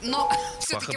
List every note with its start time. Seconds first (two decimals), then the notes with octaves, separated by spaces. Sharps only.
0.08 B4
0.13 A5
0.18 G#5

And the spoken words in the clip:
Но все-таки...